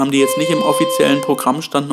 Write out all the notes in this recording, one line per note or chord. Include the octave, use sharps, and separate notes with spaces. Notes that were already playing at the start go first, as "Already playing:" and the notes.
C5 C6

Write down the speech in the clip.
haben, die jetzt nicht im offiziellen Programm standen